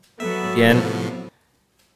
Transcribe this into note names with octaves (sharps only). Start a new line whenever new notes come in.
F#3 B3 A4 E5
A2 C3 F3